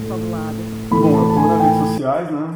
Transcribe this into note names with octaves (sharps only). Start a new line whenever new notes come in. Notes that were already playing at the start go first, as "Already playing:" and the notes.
Already playing: A2
A2 E3 B5
A5
A5
G#5
G5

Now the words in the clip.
coagulada? Bom, eu estou nas redes sociais, né?